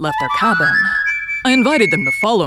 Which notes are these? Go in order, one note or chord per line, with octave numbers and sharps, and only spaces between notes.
A5
B5
D6
E6
F#6
G#6
A6
A6
G#6
D7
D7
D7
C#7
C#7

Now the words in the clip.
left their cabin. I invited them to follow